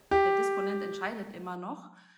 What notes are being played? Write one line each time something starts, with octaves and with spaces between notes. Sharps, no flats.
G4